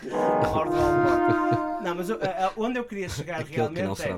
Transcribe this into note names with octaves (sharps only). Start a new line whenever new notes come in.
D#3 E3 F#3 G#3 B3
D#4 F4